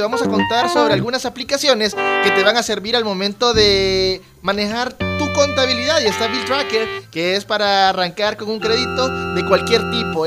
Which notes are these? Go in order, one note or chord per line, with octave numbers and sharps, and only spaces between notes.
A#4
G2
A#5
F4
D4
C2
D3 B3 D4 G4
D#1 D#4
F#2 D5
G4 A5
F2 F3 G4 E6 F6